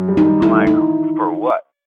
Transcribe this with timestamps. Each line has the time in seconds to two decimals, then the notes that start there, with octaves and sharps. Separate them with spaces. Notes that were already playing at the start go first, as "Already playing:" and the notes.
Already playing: F#2
0.08 G3
0.17 D#4
0.26 G3
0.42 A3 E4
0.59 A2
0.67 D#4